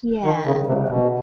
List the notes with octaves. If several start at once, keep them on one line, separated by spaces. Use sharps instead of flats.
D#3
C#3
C3
B2